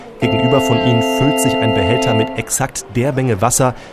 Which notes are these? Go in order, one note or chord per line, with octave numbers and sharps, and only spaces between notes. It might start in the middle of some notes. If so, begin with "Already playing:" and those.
C4 A4 E5 F5 F6